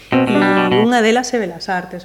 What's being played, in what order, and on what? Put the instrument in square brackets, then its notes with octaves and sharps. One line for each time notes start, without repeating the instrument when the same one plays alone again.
[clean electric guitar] B2 [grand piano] C4
[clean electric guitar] B2
[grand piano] D4
[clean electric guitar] G3
B2
B2